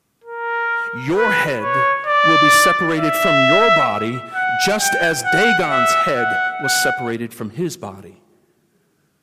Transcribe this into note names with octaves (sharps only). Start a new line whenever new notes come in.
A#4
B4
C#5
D5
E5
F#5
G5
F#5
E5
F#5
F#5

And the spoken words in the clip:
Your head will be separated from your body, just as Dagon's head was separated from his body.